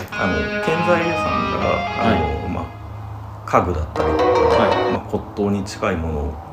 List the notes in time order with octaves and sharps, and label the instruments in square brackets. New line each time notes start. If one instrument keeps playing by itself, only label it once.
[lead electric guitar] G#3
G#2
D#5
G3
F5
G#4
[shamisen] D#3 G4
F#3 F#4 B4
A#4
C#4 A#4 D5
F#4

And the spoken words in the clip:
あの建材屋さんがあの、はい。まあ、家具だったりとか、はい。まあ、骨董に近いものを